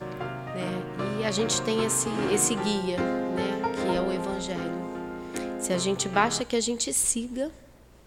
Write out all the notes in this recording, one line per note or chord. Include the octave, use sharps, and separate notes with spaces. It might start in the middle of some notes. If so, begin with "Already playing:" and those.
Already playing: C3 D#3 F#3 A#3 D5
C3 F5
D#5
D#3 F#3 A#3
C3 D5
C#5
D#3 F#3 A#3
C5
C3 A4
G#4
D#3 F#3 A#3
F#4
F3 G4
G#3 C4 F4
F3 A4
A#4
G#3 C4 F4
A#4
F3
G#3 C4 F4
F3
G#3 C4 F4
C3 A4
G4
E3 G#3 B3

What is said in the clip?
Né? E a gente tem esse, esse guia, né? que é o Evangelho. Se a gente basta que a gente siga,